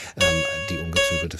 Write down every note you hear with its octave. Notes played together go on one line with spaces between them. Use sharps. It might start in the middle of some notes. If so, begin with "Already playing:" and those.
C#5
C#5